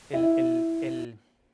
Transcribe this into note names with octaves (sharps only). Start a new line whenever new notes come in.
E4